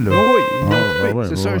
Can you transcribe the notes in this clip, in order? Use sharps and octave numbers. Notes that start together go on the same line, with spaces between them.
C5
B4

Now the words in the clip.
Là. Oui, ils l'ont Ah, coupé. ben ouais, c'est ça, ouais.